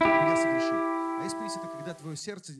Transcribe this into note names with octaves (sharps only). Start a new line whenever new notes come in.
E4 G4